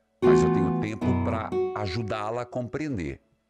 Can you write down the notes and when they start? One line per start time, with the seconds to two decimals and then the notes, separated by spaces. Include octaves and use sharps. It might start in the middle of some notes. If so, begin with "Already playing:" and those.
0.22 E3 A3 B3 C4 F4 F#4
1.01 F#2 B2 B3 E4
1.52 F#4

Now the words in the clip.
mas eu tenho tempo para ajudá-la a compreender.